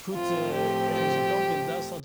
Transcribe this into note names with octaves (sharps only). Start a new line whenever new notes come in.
A2 F3 A3 C4 F4
G4
G4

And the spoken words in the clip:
goed, eh, ergens een kamp in Duitsland,